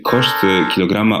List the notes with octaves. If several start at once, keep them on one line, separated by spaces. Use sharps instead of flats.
D4 A4 A#4 C5 G#5 A#5